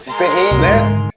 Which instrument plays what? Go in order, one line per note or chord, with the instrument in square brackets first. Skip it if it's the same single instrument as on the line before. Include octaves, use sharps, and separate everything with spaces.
[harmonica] G#3 A#4 C6
[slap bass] C2 G#2
G#2 D3 D#3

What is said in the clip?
Um perrengue. Né?